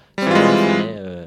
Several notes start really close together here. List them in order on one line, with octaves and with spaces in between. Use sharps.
G3 C4 E3 F4 G#3